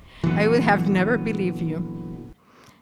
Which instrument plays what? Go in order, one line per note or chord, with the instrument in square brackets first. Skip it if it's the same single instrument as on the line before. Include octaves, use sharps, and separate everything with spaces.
[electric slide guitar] A#2 D3 B3 [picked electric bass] E3 F#3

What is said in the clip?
I would have never believed you.